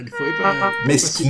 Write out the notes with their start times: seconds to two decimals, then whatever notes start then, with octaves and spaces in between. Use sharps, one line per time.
0.15 A#4
0.44 G3
0.61 G3